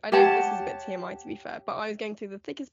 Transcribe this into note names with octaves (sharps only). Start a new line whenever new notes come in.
G4 C#5 F#5 A5